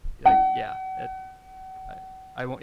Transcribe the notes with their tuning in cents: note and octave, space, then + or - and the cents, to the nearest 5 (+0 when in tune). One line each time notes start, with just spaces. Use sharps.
F#5 +35